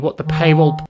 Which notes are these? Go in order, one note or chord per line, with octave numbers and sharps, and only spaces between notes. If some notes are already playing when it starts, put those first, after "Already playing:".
D#3